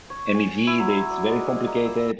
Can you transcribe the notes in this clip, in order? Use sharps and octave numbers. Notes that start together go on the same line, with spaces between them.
C#5
G#5
E4
F#3
D5
G#3
A#3
E6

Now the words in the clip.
MEV, it's very complicated.